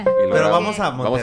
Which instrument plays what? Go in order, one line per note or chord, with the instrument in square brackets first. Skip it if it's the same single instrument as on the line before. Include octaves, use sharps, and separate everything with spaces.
[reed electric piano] C5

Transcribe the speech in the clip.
Pero vamos a Monterrey.